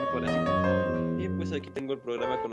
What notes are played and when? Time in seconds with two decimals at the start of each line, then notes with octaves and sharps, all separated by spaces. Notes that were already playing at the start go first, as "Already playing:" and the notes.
Already playing: C#5 D#5
0.10 E2
0.27 D#5
0.46 F#2 C#5
0.64 C5
0.81 E2
1.17 F#2
2.18 C5
2.23 A4